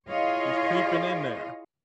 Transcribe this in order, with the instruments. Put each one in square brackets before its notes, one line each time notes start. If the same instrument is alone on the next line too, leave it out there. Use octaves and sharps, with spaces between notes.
[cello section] E4 F4 G#4 C#5 D#5 F5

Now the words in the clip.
He's creeping in there.